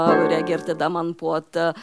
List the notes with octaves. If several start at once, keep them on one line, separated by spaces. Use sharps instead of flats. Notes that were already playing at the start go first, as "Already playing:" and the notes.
A3 D4 F#4 C5 C#5